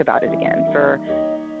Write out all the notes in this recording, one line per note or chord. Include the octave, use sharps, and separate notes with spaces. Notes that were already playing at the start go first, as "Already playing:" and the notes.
D#5
E3 G3 C#4 E4 E5
G3 A#3 D#4
A#3 D#4 G4 C#5 D#5